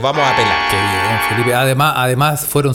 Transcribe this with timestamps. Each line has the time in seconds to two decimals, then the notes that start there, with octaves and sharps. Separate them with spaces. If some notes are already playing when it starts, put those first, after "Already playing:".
0.15 A3 A#3 D4 G4 G#5 C#6